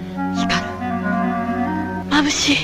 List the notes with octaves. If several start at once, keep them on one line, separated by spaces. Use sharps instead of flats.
C#4
A#3
A#3
G#3
B3
A#3
G#3
A#3
B3
A#3
A#3
B3
D#4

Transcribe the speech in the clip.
光る。眩しい。